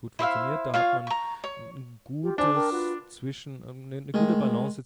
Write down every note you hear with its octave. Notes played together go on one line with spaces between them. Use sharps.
E4 C5 E5 F5
F4 C#5 F5
A#5 C#6
C#5
F4 G4
D4 C5 G#5
A#4 G5 A5
F4 F#4 B4
D#3 G#3 A3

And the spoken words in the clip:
gut funktioniert. Da hat man ein gutes zwischen, eine, eine gute Balance